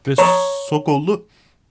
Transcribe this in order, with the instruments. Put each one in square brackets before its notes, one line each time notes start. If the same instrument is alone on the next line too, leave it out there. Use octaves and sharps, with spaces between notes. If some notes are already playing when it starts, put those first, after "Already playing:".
[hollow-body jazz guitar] C#5 A5 A#5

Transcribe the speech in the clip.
Ve Sokollu